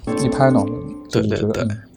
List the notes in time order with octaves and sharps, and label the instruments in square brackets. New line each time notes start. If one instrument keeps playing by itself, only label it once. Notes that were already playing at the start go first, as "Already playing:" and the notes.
[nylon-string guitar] C4 D4 A4 C#5